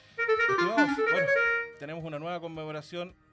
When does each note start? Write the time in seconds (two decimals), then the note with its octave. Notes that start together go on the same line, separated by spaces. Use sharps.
0.18 A#4
0.28 A4
0.39 A#4
0.48 G4
0.58 F4
0.77 D4
0.88 C#4
0.98 A4
1.07 A#4
1.16 C#5
1.27 C#5
1.36 A#4